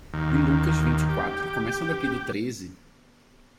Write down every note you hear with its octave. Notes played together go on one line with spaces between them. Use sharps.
D#2
G4